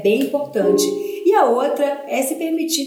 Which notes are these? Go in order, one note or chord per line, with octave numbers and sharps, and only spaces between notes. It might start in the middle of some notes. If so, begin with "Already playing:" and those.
D4 F4 G4 G#4